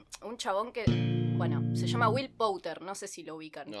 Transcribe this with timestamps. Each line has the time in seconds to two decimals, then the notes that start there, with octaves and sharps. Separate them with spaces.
0.87 A#2 D3 F3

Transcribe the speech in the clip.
un chabón que, bueno, se llama Will Poulter, no sé si lo ubican, No.